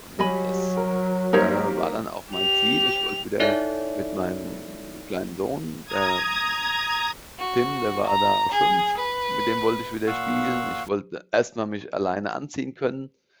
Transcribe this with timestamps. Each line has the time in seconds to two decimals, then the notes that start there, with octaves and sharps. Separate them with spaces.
0.19 F#3 G3 D#5 G#5 B5
0.77 A#4
1.33 G3 A#3 D#4 A#4 C5 C#5
2.32 G4 F7
3.40 D#4 E4 A4 C#5 D5 E5
5.86 A#5 D#6 G#6
7.39 F#4
8.06 A#5
8.52 G#4
8.98 B4
10.07 A#2 F5 F#5 C#6 E6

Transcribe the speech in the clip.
Und das äh, war dann auch mein Ziel. Ich wollte wieder mit meinem kleinen Sohn, der Tim, der war da fünf, mit dem wollte ich wieder spielen. Ich wollte erstmal mich alleine anziehen können,